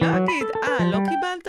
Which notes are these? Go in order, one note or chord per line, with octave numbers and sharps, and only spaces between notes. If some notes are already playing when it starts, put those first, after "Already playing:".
E3
F#3
B5
A4
A4
B4
F3
G3
G5